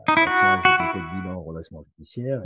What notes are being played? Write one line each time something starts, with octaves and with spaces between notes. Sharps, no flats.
D#4
E4
F#4
F#4
E4